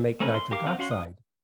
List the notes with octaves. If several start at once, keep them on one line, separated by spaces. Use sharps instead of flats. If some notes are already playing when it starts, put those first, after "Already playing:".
A3 C4 C#4 A#4 B4
C6
G4 A#4 F5 D6
C4 D#5 F5 F#5 G6
C#4 F#4 F5 F#5 C6
D#6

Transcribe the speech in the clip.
make nitric oxide.